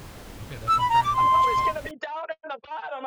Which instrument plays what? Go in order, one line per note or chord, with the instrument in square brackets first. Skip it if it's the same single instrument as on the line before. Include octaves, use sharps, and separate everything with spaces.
[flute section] E6
B5
A#5
D6
C6